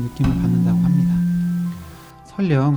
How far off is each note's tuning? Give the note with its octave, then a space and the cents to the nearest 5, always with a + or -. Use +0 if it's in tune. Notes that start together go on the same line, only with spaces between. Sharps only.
F3 +0 C#4 +0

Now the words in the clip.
느낌을 받는다고 합니다. 설령